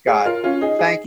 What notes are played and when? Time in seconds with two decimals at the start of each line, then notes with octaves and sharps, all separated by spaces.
0.07 G#4 C#5
0.26 F4 A#4
0.44 C#4 F4
0.61 D#4 G#4
0.79 D#4 G#4